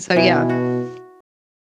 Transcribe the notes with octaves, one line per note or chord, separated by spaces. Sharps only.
B2 E3
F#4